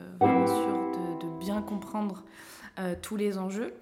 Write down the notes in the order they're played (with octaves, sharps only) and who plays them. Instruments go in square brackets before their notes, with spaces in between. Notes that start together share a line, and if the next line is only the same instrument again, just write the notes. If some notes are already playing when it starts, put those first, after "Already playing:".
[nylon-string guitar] C4 E4 G4 B4 F#5